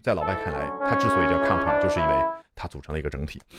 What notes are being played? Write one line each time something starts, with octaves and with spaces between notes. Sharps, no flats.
G#2 E3 A4
D2 D3 F#3 C#4
G#2 F#3 C#4
F#2 C#3 F#3
C#2 C#3 E3
G#2 E3 D4
F#2 C#3 E3 E4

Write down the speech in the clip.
在老外看来，它之所以叫 compound，就是因为它组成了一个整体。